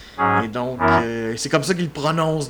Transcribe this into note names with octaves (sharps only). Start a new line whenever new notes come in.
G#2 F#3 C#4 G#4
F#2 E3 B3 E4 A#4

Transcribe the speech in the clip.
Et donc, euh, c'est comme ça qu'il prononce.